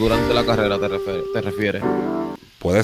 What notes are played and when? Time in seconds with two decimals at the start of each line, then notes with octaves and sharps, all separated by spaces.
0.12 A#3 D4 G4 A#4 D5
1.82 E2 D3 G3 F#4
1.96 F#4
2.03 E4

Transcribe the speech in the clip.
durante la carrera te, te refieres. ¿Puede